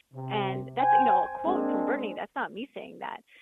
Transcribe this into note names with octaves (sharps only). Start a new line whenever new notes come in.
C3
C5 G5 G#5
G#3 A#3 C4 D4